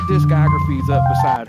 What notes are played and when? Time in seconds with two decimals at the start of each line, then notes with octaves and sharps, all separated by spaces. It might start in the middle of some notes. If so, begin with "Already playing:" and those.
Already playing: F2 D6
0.10 D3
0.47 F2 C6
0.83 C3
0.92 F5
1.06 G5
1.19 A5